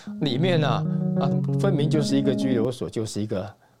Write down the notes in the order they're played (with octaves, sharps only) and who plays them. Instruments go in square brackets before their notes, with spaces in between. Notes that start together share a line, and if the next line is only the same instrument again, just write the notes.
[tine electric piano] G#3
C4
C3
D#3
D#3
F#3
F#3
F#3
C#3
C#3
C#3
A#3
G#3
C#4
G#3
C#4